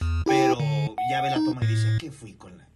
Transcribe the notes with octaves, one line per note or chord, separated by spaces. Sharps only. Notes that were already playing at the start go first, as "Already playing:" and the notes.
E2
E4 G4 G5
D3
F#5
D#4
A2